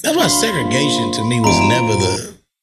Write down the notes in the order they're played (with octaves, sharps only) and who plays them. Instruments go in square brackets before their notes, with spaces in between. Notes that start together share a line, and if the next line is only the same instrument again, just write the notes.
[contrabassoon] D2 [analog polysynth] F5 B5 C6
[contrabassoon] A#1
[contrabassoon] E1 [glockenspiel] A#5 D7
[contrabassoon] F3
[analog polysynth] A2